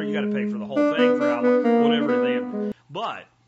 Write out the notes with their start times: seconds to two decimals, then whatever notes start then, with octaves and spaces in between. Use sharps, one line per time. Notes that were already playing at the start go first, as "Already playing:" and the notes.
Already playing: G#3
0.76 D4
0.98 B3
1.20 D4
1.43 B3
1.64 A#3
2.00 D4
2.08 B3
2.53 G#3